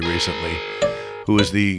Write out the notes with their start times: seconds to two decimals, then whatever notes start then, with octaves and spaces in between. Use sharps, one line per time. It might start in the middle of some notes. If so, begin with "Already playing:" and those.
0.03 G#4 A#4
0.82 D5
1.39 B4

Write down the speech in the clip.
recently, who was the